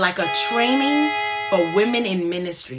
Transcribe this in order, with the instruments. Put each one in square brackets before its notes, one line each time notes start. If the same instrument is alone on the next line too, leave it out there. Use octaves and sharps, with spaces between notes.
[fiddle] G#4 E5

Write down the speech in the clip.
like a training for women in ministry,